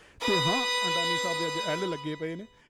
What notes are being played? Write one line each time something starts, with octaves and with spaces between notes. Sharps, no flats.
B4 D#6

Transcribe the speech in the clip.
ਤੇ ਹਾਂ ਅੰਡਾਨੀ ਸਾਹਿਬ ਦੇ ਅੱਜ ਐਲ ਲੱਗੇ ਪਏ ਨੇ।